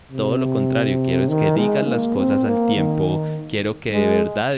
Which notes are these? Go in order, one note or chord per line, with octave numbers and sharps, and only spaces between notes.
C3
D#3
G#3
A#3
C4
A#3
D#3
G#3